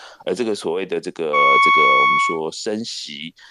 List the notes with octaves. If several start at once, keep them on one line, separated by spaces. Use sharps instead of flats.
C#6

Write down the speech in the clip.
而这个所谓的这个这个，我们说升息。